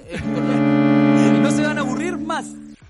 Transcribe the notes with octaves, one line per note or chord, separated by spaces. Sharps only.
C#3 A3 D4